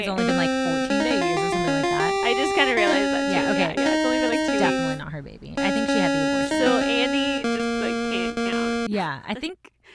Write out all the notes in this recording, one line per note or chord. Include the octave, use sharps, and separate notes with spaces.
A#3
C4
C#4
D#4
C#4
F4
G4
F4
C#4
F4
G4
F4
D#4
C#4
C#4
D#4
D#4
C#4
C4
C#4
C#4
D#4
C4
C#4
A#3
A#3
A#3
A#3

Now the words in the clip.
it's only been like 14 days or something like that. I just kind of realized that too. Yeah, okay. Yeah, yeah. It's only been like two Definitely weeks. not her baby. I think she had the abortion. So Andy just like can't count yeah, I think